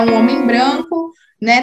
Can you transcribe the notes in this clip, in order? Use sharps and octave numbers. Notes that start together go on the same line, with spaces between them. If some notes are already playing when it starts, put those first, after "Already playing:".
B3 C4 F4 C#5 A#5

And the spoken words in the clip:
Um homem branco, né?